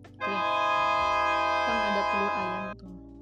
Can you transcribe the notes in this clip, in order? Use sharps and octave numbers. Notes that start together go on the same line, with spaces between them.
E4 C5 D#5 G#5